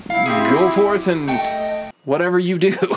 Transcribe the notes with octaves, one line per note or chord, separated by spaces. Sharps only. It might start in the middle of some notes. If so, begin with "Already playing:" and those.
E4 F5
C4 G4 G#4
A3 D#5 G5